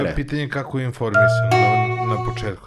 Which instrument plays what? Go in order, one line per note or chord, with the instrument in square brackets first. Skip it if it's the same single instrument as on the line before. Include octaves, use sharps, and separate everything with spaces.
[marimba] A#2 E5 F6
[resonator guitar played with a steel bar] F#4